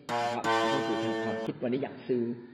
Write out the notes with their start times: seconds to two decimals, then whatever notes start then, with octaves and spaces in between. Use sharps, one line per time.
0.09 A#2
0.44 A2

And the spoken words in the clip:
นะครับก็คือทางความคิดวันนี้อยากซื้อ